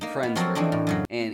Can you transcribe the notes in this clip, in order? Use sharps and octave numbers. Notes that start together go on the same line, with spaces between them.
A#3 D#4
B3
F3 F#3 C4 F#4 A4 A#4
E3 C4 D4 D#4
A2
F#2 C#3 F#3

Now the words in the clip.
friends were going. And